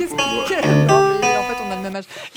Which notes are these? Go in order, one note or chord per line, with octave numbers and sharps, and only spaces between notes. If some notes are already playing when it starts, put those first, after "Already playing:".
C#4
D2
G4
B3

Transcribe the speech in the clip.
non mais en fait on a le même âge.